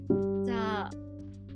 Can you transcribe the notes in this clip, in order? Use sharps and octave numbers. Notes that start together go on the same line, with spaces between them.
G3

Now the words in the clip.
じゃあ